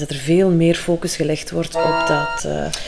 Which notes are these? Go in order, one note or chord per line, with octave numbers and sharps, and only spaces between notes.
E3 A#5 F6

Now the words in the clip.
Dat er veel meer focus gelegd wordt op dat, uh,